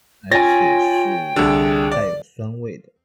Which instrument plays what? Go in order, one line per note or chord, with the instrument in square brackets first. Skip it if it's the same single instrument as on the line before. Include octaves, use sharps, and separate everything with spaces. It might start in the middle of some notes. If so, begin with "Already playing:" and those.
[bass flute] F4 [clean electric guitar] C#5 G#5 [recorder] G5 [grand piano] A6 A#6
[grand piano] C2 D3 [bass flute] G#4
[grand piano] D5